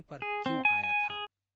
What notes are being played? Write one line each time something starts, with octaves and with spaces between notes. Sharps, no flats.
G#4
C4
G#5
G#5
G#4